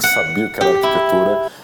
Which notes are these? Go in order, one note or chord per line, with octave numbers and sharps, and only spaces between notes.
F#5
G4
E4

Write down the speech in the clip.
sabia o que era arquitetura,